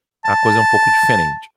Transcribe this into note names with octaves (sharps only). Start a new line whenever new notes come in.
A5